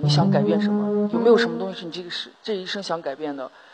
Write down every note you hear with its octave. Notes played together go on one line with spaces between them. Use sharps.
D3
G3
G#3
A#3